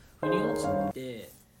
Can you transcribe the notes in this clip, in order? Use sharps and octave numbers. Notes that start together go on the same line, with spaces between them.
D#3 G#4 C5
A#4 C#5
G2 C#5 F5